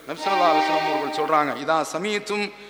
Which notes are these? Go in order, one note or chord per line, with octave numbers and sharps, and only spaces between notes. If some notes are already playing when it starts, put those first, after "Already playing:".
D#4 G4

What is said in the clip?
நப்சரதா அலுவலம் அவர்கள் சொல்கிறாங்க இதான் சமயத்தும்